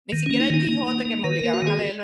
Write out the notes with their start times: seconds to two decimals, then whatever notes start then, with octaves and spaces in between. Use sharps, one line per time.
0.12 D#3
0.26 A#3 C#4
0.40 D#4
0.50 D#3 D#4
0.69 A#3 D#4
0.87 A#3
1.05 A#3
1.24 D#3 B4
1.39 A#3 A#4
1.54 F#4
1.62 D#3 G#4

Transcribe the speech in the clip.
Ni siquiera el Quijote que me obligaban a leerlo